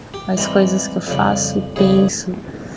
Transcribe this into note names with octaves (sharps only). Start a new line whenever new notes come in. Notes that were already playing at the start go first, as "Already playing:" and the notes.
G4
G#2 E3 G3 C4
F2 C#3 G3
F2 C#3 G3 G#4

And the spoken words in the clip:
às coisas que eu faço e penso.